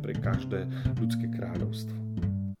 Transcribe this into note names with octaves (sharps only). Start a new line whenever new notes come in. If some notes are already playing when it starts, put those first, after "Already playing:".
Already playing: D3
A2
A#2
C3
C3
A#2
G2
A2
F2
G2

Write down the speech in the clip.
pre každé ľudské kráľovstvo.